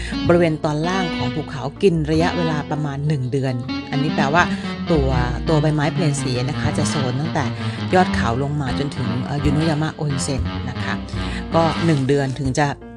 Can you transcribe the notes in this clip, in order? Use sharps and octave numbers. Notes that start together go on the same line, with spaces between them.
C#4
B3
C4
B3
C#4
C4
G3
G#3
G#3
G3
F#3
F3
D#3
D3
C#3
D3
C#3
C3
B2
A#2
G2
G#2
A2
A#2
A#2
A2
G#2
F#2
G2
F2
G2
F#2
G2
F#2
G2
F2
F#2
G#2
G2
F#2
G2
G#2
G2
G#2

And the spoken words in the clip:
บริเวณตอนล่างของภูเขากินระยะเวลาประมาณ 1 เดือน อันนี้แปลว่าตัวตัวใบไม้เปลี่ยนสีนะคะ จะโซนตั้งแต่ยอดเขาลงมาจนถึงยูโนยามะอนเซ็นนะคะ ก็ 1 เดือนถึงจะ